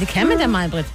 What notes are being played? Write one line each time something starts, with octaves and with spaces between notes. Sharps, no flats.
E4